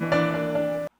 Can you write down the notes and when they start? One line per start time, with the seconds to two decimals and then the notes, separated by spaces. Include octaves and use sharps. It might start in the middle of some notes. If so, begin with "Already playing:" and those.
Already playing: E3 D4
0.12 E3 D4 D5
0.34 D4
0.55 D4